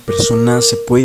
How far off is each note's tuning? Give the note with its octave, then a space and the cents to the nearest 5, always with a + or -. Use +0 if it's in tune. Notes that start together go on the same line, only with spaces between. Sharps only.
A#4 +0 D6 +0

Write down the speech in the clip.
persona se puede